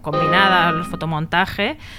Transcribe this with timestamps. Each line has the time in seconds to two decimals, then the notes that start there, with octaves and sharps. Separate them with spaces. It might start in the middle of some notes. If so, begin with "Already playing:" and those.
0.13 F3 G#3 C4 D#5